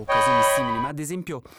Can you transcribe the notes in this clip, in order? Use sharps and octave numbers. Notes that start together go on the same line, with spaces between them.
C#5 D#5 G5 B5